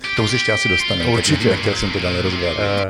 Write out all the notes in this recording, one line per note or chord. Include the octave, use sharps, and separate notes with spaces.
G4
F4
G4
F4
G3
A#2
G2
A#2
G2
A#2
A#2
C3